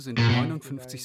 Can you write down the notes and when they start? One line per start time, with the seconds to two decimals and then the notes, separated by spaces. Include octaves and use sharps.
0.18 A#2
0.30 B2